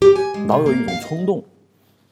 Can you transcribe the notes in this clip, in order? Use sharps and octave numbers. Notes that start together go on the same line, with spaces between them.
G4
G#5
G#3
C3
A#3
F5
D#5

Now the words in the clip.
老有一种冲动，